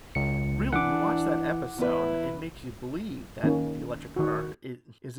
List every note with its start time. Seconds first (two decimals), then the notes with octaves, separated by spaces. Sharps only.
0.15 C#2 C#7
0.73 E3 D4 F#5 D6
1.78 E2 E4 B4
3.43 D#3 A#3 C#4
4.16 D#3 F#4